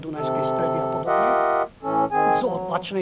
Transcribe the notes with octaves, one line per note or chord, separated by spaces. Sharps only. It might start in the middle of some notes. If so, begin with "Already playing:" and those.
C3 A4
F4 G4 A#4 D#5 E5 F#5
A2 E3 C#4 A4
D#3 C4 G#4 G#5
F#3